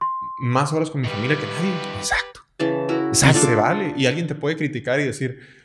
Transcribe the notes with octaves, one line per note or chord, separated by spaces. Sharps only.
C6
D#3 G3 G4 B4
C#3 E3 A5
E4 F#4 A#4
D4 F4 A4 D5